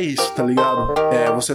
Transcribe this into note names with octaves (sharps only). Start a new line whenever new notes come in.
F3 G4 A#4
D#3
D#3 A4 C5
D#3
D3
D#3 G4 A#4
G4